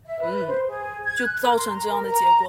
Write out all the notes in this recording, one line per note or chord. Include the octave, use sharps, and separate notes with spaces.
E5
B4
C5
G#4
G#6
F#6
A#4
C6
A#5
A#4
A#5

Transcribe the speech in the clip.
嗯，就造成这样的结果。